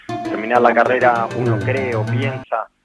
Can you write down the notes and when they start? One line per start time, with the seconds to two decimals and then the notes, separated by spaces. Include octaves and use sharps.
0.09 F4
0.25 E4
0.55 A#3
0.86 G3
1.01 F3
1.15 G3
1.31 G3
1.46 A#2
1.61 A2
1.77 G2
1.92 A2
2.07 A#2
2.22 C3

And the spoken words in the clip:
Terminar la carrera, uno uh. cree o piensa